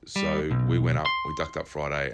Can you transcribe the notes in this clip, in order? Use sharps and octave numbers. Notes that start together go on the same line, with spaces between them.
G3
B1
C6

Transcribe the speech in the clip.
so we went up. We ducked up Friday